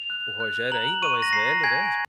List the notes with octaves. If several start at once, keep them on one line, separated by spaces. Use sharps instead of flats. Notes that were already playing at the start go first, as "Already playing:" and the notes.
Already playing: F7
F#6
F#6
A#5 F#7
C#6 D#7
A#6
A#5 C7
G#5 G#6